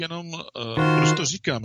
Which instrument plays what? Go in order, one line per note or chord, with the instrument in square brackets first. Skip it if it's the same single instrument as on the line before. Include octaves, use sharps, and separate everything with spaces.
[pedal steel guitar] D#3 [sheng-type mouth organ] F4 F#4 C5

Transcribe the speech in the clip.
jenom, uh, proč to říkám,